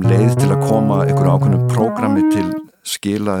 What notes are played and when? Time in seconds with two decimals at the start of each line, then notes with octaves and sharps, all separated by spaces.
0.04 A#2
0.22 B2
0.37 B2
0.40 C#3
1.41 C#3
1.51 B2
1.80 A#3
1.88 G#3
1.98 B3
2.07 C#4
2.16 D#4